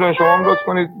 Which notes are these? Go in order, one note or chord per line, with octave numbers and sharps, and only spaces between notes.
C5
C#5
D5